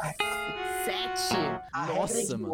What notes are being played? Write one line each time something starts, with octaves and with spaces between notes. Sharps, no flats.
A3 G#4 F5
F4 F#4 F#5
A#2 F#3 D#4 G4 E5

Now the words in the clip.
Ah, s- sete. A Nossa, regra de mano.